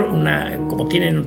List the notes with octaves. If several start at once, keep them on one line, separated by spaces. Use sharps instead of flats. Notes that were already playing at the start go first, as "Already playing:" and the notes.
Already playing: G3 F#4
D#3
D#3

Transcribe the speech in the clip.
una, como tiene en